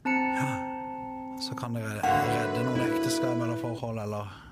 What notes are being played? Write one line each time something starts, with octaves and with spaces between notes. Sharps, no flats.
C4 A5 A#5 C#7
D3 F#3 A#3 B4 E5 F#5
E4